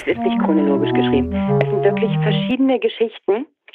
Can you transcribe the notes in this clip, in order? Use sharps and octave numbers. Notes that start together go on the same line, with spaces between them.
A#3
G3
E4
B2
B3
E2
G3
C#3
C#3
G3
D#3
G3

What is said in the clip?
Es ist nicht chronologisch geschrieben. Es sind wirklich verschiedene Geschichten